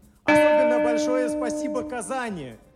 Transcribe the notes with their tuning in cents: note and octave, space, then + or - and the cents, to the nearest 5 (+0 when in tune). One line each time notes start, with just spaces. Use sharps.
D4 +45